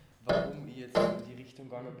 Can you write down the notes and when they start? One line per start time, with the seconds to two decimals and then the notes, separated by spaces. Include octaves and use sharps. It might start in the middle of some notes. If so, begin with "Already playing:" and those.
0.30 C2 C3 G3
0.95 C2 A#2 G#3 C4